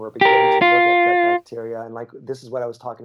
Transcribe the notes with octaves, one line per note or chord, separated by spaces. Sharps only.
G4 A#4
F4